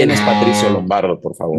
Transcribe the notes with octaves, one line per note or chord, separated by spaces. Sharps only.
G#2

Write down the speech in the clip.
quién es Patricio Lombardo, por favor.